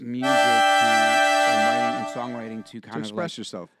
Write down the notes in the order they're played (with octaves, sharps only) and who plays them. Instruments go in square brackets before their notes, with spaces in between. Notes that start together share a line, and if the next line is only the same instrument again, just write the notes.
[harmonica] D4 E5 G5